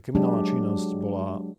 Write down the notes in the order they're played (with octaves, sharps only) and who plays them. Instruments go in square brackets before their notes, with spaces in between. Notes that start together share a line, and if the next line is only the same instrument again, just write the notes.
[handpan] F#3 G#3 D4 G4